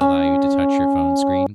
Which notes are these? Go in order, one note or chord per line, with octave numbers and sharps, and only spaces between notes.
C#4